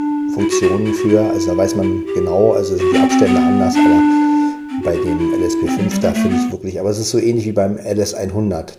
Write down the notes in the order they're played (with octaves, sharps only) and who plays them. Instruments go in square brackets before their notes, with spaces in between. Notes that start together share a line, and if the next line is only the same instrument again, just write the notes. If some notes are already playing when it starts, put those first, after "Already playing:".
Already playing: [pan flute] D4
E4
F#4
F#4
E4
F#4
E4
E4
G4
F#4
C4
C4
B3
D4
C4
F#4
F#4
D4
E4
C4
F#3
G3
A3
A3
B3